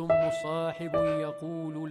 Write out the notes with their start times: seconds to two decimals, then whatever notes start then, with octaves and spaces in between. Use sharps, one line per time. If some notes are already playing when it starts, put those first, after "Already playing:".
0.10 E5
0.94 D5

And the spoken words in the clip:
مصاحب يقول